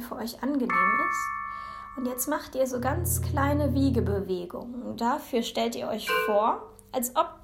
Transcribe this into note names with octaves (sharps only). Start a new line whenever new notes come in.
C#6 D6 E6 A6 C7 C#7
F2 B2
A4 B4 C6 F#6 G6 D7